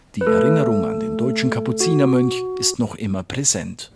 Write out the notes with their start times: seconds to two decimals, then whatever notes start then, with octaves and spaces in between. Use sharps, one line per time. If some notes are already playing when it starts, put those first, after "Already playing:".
0.21 B4
0.27 A3 A4
1.80 F#4